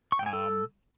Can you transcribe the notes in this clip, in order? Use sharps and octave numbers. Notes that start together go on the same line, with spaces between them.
C#6
G5
G#5
A4